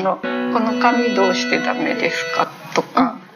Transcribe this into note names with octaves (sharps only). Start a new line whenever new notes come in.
B3 F#4 B4 C#5
B4 E5 F#6